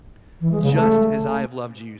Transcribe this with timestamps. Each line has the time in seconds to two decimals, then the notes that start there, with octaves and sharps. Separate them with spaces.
0.41 E3
0.51 G#3
0.62 C#3
0.73 A3